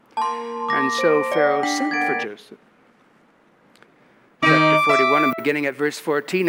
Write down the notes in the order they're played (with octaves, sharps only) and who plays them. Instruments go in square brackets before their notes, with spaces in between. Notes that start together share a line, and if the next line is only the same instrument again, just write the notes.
[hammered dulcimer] A#3 [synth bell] A5 C6
[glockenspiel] D6 A#6
[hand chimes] C5 D7
[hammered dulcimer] F#4 G#4 [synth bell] D5
[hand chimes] D4 [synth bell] G5 [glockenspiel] B6
[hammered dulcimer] D3 A#3 B3 [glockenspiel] G#6 A6 D7
[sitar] D#3 D#4 [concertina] D6
[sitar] E5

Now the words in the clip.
And so Pharaoh sent for Joseph. Chapter 41, and beginning at verse 14.